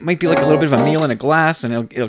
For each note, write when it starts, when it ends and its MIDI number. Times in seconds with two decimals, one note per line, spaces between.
0.25 0.60 40
0.25 0.60 49
0.25 0.60 60
0.25 0.60 62
0.25 0.60 73
0.73 0.91 56
0.73 0.91 58
0.73 0.91 62
0.73 0.91 63
0.73 0.91 67